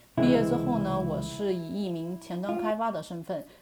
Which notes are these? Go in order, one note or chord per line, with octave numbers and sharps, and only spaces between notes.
C#2 C3 E3 G#3 C4 E4
F4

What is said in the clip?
毕业之后呢，我是以一名前端开发的身份，